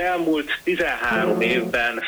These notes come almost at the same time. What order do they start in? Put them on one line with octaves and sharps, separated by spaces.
A3 F3 F#3